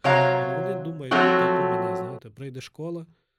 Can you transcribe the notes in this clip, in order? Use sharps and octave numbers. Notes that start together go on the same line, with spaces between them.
C3 F#3 C#5 F5 A#5
F3 F#3 A3 C4 F#4